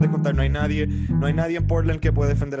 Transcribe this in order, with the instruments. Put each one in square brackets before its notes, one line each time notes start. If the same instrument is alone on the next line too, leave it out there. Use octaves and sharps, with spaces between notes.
[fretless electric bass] D#3 F3 G#3
C#2
E1 G3 D4
G1 D#3 E3 B3
G1
A1 C3